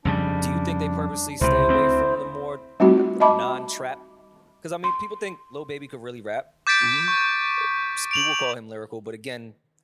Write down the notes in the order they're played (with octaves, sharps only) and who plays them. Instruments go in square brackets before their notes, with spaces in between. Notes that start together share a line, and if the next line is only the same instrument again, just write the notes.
[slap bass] F2 C#3 G3 [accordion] D4
[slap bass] C#2 C3 [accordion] E4 C5
[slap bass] D2 C4
[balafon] G3 A3 C4 D#4 F4 F#4
D#5 E5 A5 B5 D6
C6
[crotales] D6 G6 A6 B6 D7
C#6
D7 F7 F#7